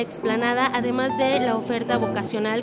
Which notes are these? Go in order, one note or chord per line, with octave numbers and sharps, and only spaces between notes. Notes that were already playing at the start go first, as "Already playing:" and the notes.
B2 G3 C6
B5
G5
A2 F#3
A5
G5
B2 G3 F#5
A2 F#3 D5
D5